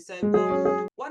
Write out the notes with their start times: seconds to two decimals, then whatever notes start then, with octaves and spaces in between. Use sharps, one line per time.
0.23 G#3
0.34 F#3 G#4
0.50 C#4
0.65 G#4